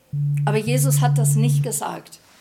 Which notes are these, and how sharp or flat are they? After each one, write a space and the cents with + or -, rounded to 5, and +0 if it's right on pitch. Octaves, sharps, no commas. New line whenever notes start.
D3 -30
D3 -45